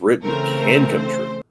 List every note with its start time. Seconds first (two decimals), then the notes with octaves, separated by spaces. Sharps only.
0.23 C#3 E3 A3 C4 A#4
0.97 C5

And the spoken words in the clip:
written can come true.